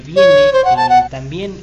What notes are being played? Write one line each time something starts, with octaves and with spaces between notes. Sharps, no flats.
C#5
C5
F#5
A5
F#5